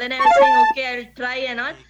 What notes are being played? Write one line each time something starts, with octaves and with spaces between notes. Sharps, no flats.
C#6
A5
F5
C#5
A5